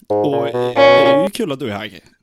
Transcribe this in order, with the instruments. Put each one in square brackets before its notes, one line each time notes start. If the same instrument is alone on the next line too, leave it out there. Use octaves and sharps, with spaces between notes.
[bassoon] G#2
A#2
B2
[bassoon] A#2 [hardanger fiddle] C#4
[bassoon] B2
A#2